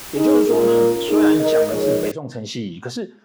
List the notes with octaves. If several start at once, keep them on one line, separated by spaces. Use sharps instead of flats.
D#4 G#4
A#2 A#3 C#4 F4 A#4
D#4 G#4
A#4 D#5
F3 G#3 D#4 G#4 C#5